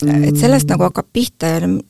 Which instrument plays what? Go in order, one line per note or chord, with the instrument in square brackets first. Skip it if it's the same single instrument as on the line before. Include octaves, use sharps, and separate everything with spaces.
[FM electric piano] D3